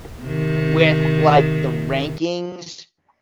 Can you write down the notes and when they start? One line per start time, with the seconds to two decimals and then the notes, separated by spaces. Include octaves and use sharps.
0.23 C3 D#3